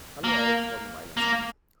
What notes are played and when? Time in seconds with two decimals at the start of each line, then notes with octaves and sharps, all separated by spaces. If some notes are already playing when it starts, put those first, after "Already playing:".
0.24 A#3
1.17 A#3